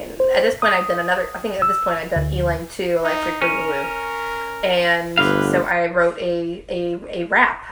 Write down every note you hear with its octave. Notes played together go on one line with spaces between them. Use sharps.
C5
D#6
E6
D2
D#4
C#4 A#4
G1 D2 D3 B4 F5